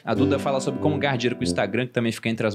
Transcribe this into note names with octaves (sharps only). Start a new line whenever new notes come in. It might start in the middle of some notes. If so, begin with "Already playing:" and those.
G2 G3 B3 E4
G2
F2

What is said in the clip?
A Duda fala sobre como ganhar dinheiro com o Instagram, que também fica entre as